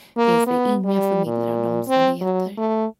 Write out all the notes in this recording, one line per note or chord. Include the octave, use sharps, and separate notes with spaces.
A#3
B3
G3
A#2
C4
F#3
A3